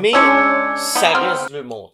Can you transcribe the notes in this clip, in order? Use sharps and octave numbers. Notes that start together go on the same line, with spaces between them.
G#3 C#4 D4 E6 G#6 C#7
B3 D#4
C4 F6